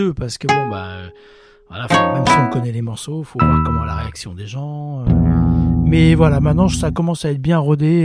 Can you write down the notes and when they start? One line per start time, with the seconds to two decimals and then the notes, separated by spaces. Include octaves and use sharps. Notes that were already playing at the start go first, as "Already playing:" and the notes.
0.49 G#4
1.90 F3 D#4 C#5
2.27 B3 E4
3.40 D#2 B5 E6
5.07 A#1 E2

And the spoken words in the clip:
œufs parce que bon, bah, euh, voilà, faut, même si on connaît les morceaux, faut voir comment la réaction des gens. euh. mais voilà, maintenant, ça commence à être bien rodé.